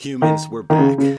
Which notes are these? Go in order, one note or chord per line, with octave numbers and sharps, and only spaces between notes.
D#3
D#3
C#3
C#3